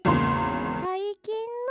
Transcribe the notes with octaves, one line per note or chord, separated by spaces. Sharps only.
G#1 E2 C#3 A#3 C6